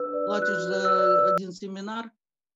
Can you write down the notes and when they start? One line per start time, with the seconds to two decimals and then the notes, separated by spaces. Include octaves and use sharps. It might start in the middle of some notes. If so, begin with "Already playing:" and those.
Already playing: D4 B4 E6
0.13 D5
0.42 F#4 F#6
0.71 B4
0.85 E6
0.99 D5